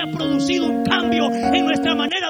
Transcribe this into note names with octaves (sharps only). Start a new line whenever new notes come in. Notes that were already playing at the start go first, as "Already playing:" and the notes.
Already playing: D#3 F5
C#4
A#3
A#3
C#4 F#5
A#3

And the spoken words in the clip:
ha producido un cambio en nuestra manera